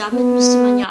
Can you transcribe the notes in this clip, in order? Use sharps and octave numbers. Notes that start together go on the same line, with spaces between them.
B3